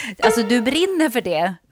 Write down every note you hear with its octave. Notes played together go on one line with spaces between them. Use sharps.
A4 A#4 F5 F6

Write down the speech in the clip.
alltså, du brinner för det,